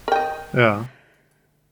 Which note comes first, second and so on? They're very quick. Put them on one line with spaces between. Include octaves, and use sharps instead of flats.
A#4 G5 D#5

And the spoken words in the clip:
Ja.